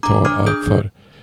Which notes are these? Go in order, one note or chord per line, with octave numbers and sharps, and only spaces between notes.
D4 A#5 D6
D4 D6 F6
G#4 D#6 G6